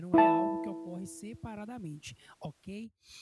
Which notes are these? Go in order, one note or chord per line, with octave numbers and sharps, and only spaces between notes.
E4 A5